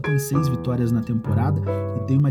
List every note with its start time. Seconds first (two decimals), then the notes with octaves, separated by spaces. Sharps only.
0.04 G#4 G#6 D7
0.33 E2 D6
1.25 G2 C#3
1.66 E4 B4 C#5 E5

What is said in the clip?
tem seis vitórias na temporada e tem uma